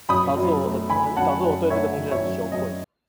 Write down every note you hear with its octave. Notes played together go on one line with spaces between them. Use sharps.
F#2 B5 D#6
F#2
A3
D#3 G#5 B5
F#2 F#5 A5
F#2
A3 C#5 E5
D#3
C#5 E5
F#2
F#2 D#5